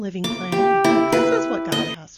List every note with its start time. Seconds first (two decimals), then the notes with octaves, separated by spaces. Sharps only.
0.24 D6
0.52 G4
0.84 E4
1.12 B4
1.72 D#5